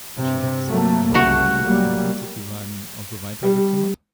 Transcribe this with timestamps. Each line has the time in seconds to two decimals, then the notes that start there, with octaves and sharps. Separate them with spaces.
0.18 G2 C3
0.68 F#3 A3 A#3
1.14 C2 C#3 A3 F#4
1.61 F#3 G3 A#3
3.43 G3